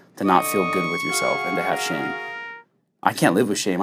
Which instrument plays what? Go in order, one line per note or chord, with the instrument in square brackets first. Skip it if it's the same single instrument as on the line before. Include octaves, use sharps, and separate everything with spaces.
[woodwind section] D3 D#5 D#6 [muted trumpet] C#6
[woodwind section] F#4 G#4 F5
[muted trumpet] A#4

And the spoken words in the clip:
to not feel good with yourself and to have shame. I can't live with shame.